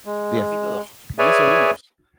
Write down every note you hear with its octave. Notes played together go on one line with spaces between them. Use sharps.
G#3
G#4 B4 C#5 D5 E5 G#5